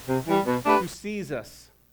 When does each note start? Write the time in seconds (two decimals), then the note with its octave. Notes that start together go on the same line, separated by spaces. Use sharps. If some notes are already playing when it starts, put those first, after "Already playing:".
0.08 C3
0.27 E3 G3
0.45 B2
0.65 A3 D4 G4 B4